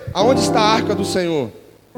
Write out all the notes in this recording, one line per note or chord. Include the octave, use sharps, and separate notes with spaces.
G2 E3 G3 D4
F4
F4
E4